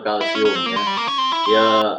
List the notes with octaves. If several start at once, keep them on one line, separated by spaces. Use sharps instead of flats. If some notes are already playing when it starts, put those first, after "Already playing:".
E4
C#4
C#4
C4
A#3
G#3
G3
A#3
C#4
C4
E4
C4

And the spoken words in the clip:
kalsium ya. Ya